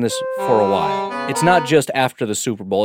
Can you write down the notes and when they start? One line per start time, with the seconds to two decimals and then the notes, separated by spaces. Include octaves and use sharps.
0.10 C5
0.39 G3
0.59 E4
0.81 G#3
1.10 C#3 B3
1.34 B3 A#4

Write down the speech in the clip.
this for a while. It's not just after the super bowl.